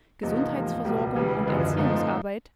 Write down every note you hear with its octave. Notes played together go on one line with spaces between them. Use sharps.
E2 C3 F3 A#3 D#4
A2 F3 A#3
C#2 B2 G3
C#2 C#3 E3 G3
F#2 D3 F3 G#3 B3
G#2 F3 A3 C4 D#4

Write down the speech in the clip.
Gesundheitsversorgung und Erziehungsarbeit,